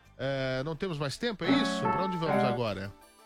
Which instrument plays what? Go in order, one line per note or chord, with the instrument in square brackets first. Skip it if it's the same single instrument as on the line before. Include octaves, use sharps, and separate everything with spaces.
[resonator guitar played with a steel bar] F#3 A3 C#4
[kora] A4
[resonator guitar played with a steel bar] G3 G#3 F#5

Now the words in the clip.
É, não temos mais tempo, é isso? Para onde vamos agora?